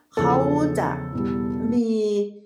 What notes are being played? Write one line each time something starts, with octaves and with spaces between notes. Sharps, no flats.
E2 C#3 F3 A4
E2 B2 G3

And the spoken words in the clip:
เขาจะมี